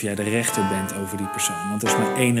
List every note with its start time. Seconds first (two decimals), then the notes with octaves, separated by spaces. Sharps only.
0.13 F3
0.48 A3
1.24 G#4
1.86 C3 D#3 F3 G3 B3